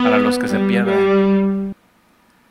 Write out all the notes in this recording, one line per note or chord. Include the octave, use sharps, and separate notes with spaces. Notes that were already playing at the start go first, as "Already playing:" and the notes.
Already playing: B3
G3
G3